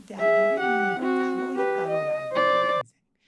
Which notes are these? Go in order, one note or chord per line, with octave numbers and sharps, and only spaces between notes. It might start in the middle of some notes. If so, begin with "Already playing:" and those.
G#4 E5
G4 F#5
C4 F#4
G4 B4
D#5
C5 D5